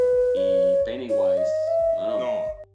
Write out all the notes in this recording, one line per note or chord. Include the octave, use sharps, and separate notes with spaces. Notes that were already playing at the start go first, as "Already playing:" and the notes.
Already playing: B4
C#5
C#5
D#5
E5
D#5